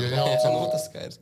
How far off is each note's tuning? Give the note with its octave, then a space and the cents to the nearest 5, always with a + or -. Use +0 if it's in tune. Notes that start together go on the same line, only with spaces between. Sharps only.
D#5 +0 F#5 +0